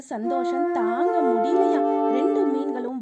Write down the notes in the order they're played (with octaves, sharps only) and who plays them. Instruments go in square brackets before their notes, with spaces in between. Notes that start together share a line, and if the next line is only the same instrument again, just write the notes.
[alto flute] F4 [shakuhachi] F5
[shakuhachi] F5
[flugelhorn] A4
[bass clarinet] D4 [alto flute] G4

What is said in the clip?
சந்தோஷம் தாங்க முடியலையா ரெண்டு மீன்களும்